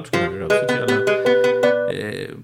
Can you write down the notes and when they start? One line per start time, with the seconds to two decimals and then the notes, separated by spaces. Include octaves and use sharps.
0.13 F3 G4
0.50 G#3 B4
0.69 B3
0.88 B3 G4
1.07 G#3
1.25 B3 B4
1.44 B3
1.63 B3 D5